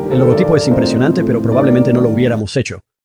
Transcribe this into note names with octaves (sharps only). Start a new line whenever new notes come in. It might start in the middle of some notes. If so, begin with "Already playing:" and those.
Already playing: D#2 D3 G3 G4 A#4
A4 C5
G2 D#3 G3 A#4 D5
C2 C3 F3 A3 C5 D#5
A2 F3 A3
D#2 D#3 A3 A#4 D5
G2 D#3 A3